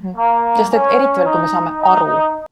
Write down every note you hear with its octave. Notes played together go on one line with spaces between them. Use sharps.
A#3
C#4
D#4
D#4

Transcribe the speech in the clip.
-hmm. sest et eriti veel, kui me saame aru,